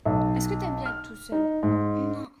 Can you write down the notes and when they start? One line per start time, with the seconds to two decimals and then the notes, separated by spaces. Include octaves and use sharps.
0.06 B1
0.86 F6
1.32 D#4
1.63 G#2